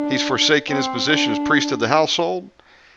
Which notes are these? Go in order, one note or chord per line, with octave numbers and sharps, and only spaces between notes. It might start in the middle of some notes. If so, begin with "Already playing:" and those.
Already playing: D4
C4
D4